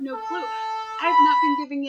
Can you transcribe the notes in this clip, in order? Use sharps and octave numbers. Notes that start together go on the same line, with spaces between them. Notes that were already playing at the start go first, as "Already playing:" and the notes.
A4
B5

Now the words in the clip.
no clue. I have not been giving